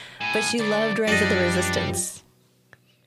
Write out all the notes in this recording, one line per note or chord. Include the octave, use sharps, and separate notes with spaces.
A2 G#5
D2 D5
F#2 F3 G3 D4 G4 D5 D#5